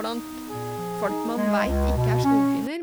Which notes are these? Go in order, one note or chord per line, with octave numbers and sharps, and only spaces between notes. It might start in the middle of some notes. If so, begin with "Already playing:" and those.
Already playing: D#4
B3
A#2 G#4
F3
D#4
G#3
C#2
B2
C#4